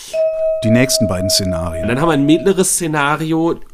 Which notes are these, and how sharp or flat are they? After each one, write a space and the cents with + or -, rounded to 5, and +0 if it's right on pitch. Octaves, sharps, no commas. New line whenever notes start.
D#5 +45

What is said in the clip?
Die nächsten beiden Szenarien. Und dann haben wir ein mittleres Szenario,